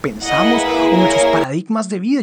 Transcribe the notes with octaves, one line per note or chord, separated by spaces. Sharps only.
A#3 E4 G#4 D#5 F#5
B4
A#4 C#5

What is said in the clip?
pensamos o nuestros paradigmas de vida.